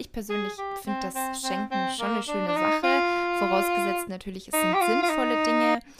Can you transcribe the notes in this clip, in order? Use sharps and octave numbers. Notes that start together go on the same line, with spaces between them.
G#4
G4
C4
C4
C4
C4
A#3
D4
D4
D#4
F4
D#4
G4
F4
F4
D#4